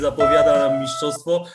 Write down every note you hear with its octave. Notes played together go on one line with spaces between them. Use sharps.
E5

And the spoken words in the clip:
zapowiada nam mistrzostwo.